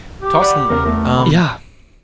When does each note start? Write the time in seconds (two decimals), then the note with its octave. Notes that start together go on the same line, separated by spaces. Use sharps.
0.22 G4 D6
0.42 D5 F#5 B5
0.70 E2 C#3 A#4
0.86 E2 A3
1.17 D3 B5